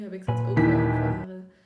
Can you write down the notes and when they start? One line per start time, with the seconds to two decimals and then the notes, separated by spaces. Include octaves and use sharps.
0.28 A#2 B4 G#5
0.56 D#2 E3 B6